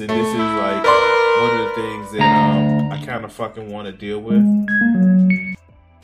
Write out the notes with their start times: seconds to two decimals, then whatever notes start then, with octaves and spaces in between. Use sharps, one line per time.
0.09 A3
0.39 E4
0.84 A#4 B4 D5 C6
2.19 D2 A#5
4.30 G#3
4.68 G#6
4.81 A#3
4.95 F#3
5.30 C#7